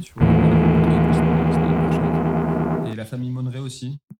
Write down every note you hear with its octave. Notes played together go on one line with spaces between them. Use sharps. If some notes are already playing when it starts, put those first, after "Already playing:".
D#2 A2 E3